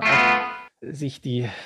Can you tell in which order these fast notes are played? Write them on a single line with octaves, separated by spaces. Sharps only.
A3 F4 C4 B3